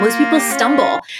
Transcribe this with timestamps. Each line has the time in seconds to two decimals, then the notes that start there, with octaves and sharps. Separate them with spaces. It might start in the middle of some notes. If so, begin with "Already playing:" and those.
Already playing: A#3 F4
0.37 G4
0.50 C#4 F4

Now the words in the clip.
Most people stumble.